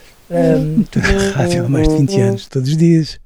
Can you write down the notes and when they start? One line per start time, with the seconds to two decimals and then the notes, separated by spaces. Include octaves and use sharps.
0.35 C4
1.04 G3
1.39 F3
1.73 D#3
2.08 G3